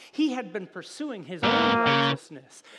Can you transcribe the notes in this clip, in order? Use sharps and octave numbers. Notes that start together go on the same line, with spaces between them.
G#2 A#3 B3
C#3